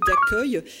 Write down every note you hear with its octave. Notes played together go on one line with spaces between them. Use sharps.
D#6
G#6
D6
C#6
F6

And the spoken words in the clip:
d'accueil